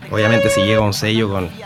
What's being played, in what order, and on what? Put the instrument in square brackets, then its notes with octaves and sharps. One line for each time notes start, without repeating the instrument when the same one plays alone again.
[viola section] C#5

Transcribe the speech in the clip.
Obviamente si llega un sello con,